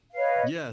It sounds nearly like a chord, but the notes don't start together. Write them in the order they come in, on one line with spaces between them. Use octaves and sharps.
F5 B4 C#5 D#5